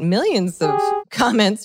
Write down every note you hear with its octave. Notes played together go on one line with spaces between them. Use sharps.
G4 G#4